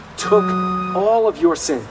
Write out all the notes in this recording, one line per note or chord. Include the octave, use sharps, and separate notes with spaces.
F#3 D#6